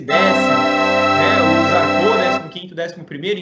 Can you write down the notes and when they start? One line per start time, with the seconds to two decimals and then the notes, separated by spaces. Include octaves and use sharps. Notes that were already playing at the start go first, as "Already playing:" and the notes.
0.10 G2 C4 E5 E6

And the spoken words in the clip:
décimo, né, o Zarco 15 e 11.